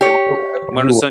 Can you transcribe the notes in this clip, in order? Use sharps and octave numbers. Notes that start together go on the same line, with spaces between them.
G4 C#5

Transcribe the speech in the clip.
tem uma noção